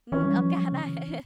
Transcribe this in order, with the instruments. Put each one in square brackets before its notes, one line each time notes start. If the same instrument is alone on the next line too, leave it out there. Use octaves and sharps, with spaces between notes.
[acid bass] E3 [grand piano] C#4
[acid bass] G3
F3
G3
F3
C#3
E3